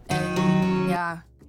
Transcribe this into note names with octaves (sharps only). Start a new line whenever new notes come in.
D#3
F#3
C#4